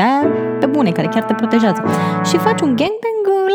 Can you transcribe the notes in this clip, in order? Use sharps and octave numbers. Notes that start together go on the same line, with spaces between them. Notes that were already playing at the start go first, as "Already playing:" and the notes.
B2 A3 E4
A3
A3
A2 E3 F#3 D4